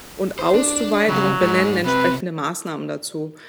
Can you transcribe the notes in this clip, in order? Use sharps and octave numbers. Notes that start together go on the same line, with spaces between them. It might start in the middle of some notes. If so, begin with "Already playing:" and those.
C5
D4
C#3 F#3 G3
G#2 G#3
C3 C4 B4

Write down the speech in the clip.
und auszuweiten und benennen entsprechende Maßnahmen dazu.